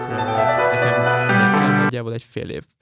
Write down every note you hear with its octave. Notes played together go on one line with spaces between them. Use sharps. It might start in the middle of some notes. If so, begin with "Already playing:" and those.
Already playing: B2 A4
B2
A5
G5
B3 E5
D5
B2 B4
B2 D5
B3 B4
G3 G4
D3 A4